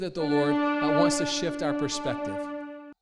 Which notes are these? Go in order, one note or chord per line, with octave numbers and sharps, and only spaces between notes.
D4
D4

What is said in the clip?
that the Lord uh, wants to shift our perspective.